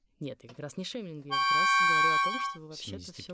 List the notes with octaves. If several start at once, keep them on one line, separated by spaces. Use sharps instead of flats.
G5 C#6